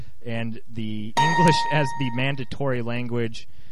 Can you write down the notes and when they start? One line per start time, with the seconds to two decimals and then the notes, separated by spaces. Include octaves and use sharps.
1.17 A#5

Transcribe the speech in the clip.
and the English as the mandatory language